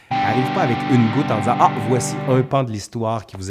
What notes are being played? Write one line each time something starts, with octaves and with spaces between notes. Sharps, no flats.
B2 D3 G3 G5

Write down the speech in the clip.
arrive pas avec une goutte en disant Ah, voici un pan de l'histoire qui vous